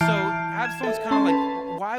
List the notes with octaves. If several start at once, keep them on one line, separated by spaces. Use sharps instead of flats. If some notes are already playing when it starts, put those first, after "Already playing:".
E3 A5 F6 G6 C7 D7
G#6 E7
A4 E5
C#4 A5 C6 A6
B4 A5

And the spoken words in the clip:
so Absalom's kind of like, why